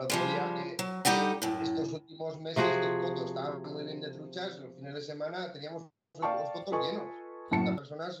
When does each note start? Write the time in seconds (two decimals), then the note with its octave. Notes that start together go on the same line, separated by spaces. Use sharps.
0.10 F3 G3 G#3
0.79 F#3
1.05 G3 D#4 G4 D#5 F#5
1.42 F#2 A2
2.56 C3 F3 F#4 G#4
6.22 D5 F5 G5 A5 C#6
6.72 F4 A4 B4 D#5 G#5 C#6
7.51 F#2 A2 F#3 A5 C#7